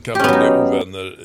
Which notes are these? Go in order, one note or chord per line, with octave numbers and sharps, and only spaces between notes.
F#3 B3 C#4 D#4 G4